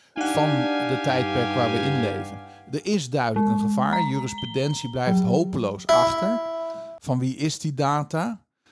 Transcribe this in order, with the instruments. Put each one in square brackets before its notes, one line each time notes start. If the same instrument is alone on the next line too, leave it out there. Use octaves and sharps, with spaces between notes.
[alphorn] D4 [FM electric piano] D#4 F#5 [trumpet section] G4 F5 G#5
[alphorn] G2
[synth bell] G#3
A#5
G7
F#3
[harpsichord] E4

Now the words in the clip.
van de tijdperk waar we in leven. Er is duidelijk een gevaar. Jurisprudentie blijft hopeloos achter. Van wie is die data?